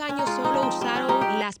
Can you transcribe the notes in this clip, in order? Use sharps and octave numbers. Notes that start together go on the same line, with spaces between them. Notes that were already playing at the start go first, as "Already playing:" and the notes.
C#4
D#4
G#3 F4
D#4
F3
C4
G3 C4
C#4
G3 D#4
G4